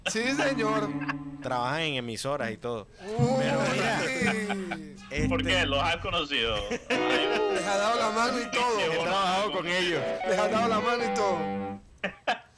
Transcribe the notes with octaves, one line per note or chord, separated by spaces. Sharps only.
D3 C#4
C#3 A3 A#3
G3
G1 C3 C4
B3 D#4 F#4 D#5 F5
G4 A#4 B4 C#5 E5
C#5 F#5
G2 A#3
B4
G2 B4 G5